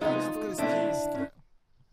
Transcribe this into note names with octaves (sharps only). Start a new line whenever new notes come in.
C3 F3 G#3 B3 D#4 F4
B2 F#3 A3 C4 D4 E4
C#4